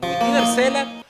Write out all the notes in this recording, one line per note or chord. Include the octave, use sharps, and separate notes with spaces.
F3
A#3
D#4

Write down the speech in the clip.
ويدينا رسالة